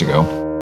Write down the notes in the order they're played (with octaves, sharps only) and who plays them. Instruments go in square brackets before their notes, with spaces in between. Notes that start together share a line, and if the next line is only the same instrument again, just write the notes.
[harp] D#2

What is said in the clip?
ago.